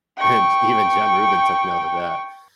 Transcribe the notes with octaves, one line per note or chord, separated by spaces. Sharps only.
G5 C#6